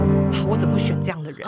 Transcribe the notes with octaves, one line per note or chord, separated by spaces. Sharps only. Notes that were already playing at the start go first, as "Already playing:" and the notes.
Already playing: F2 D3 G3
G2 D3 G3 A#3